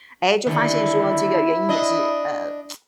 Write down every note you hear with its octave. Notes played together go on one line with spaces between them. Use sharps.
D#2 D3 E4
D4 D#5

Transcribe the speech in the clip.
哎，就发现说这个原因也是呃，